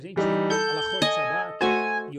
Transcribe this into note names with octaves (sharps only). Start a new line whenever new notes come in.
E3 G3 D#4
A4 G6
D#5 G#5
A3 F#4 C5 G#5